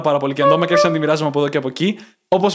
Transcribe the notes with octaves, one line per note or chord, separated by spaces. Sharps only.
C#5
D5